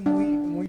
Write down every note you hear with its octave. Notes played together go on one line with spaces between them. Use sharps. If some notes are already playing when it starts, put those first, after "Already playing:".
D4